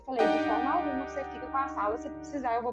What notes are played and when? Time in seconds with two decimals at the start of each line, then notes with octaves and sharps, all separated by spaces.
0.19 D4 D#4 G4 D#5 F#5 G5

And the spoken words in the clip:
falei: De forma alguma você fica com a sala. Se precisar, eu vou